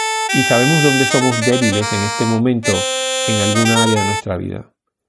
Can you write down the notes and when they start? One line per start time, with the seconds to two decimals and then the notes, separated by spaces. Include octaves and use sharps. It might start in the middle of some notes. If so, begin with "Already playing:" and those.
Already playing: A4
0.29 G4
1.11 D#4
1.21 A4
1.31 D#4
1.41 D4
1.51 C4
1.61 D4
1.72 C4
1.82 A#3
2.65 D4
2.73 C4
3.55 D#4
3.65 G4
3.76 A#4
3.86 A#4
3.96 A4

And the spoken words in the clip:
y sabemos dónde somos débiles en este momento en alguna área de nuestra vida.